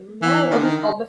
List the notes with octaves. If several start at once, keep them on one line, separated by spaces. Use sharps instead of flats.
E3
D#3
D3
D#3